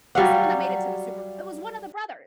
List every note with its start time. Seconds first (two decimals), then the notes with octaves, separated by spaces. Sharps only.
0.15 F#3 G3 F5 F#5